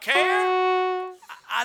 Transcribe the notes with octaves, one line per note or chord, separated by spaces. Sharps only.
F#4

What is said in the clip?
care? I